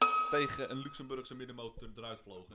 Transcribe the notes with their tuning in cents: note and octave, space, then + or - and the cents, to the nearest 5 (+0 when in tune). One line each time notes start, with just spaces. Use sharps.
D#6 +35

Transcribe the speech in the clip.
tegen een Luxemburgse middenmotor eruit vlogen.